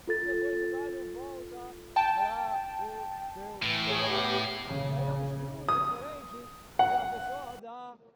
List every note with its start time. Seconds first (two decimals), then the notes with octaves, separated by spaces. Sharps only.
0.07 F4 A4 A6
1.96 G5 A5
3.62 A2 E3
3.89 G#4 C#5
4.08 B3 G4
4.70 A#1 C#3
5.69 D#6
6.79 F#5